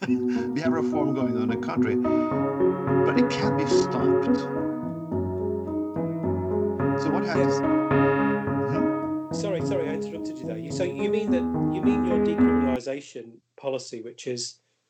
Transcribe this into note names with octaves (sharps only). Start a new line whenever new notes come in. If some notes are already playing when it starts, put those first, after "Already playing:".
B2
A#3
B2
D#4
B2
A#3
B2
D#4
C#3
F#3
C#3
B3
C#3
F#3
C#3
B3
D#4
E3
F#2
G#3
D#4
E3
F#2
G#3
C#3
G#3
C#3
D#4
C#3
G#3
C#3
D#4
D#4
E3
C#3
G#3
D#4
E3
C#3
G#3
E2
D#3
E2
G#3
E2